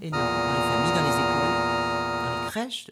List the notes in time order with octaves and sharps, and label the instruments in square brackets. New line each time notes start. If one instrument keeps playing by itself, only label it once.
[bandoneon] E2 A#2 A#5 D#6 F6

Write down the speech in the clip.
Énorme, dans les familles, dans les écoles, dans les crèches.